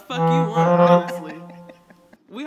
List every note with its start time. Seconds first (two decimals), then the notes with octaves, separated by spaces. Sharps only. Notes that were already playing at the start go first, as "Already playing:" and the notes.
0.12 E3
0.56 E3
0.66 F3
0.77 F3
0.88 F3